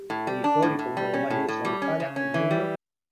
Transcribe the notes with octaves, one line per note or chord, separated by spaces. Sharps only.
A2
G3
D4
A2
A2
G3
C#4
A2
A2
G3
C#4
C#3
C#4
E3
G3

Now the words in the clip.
medio histórico, uno de los más leídos en la hispana, en el mundo.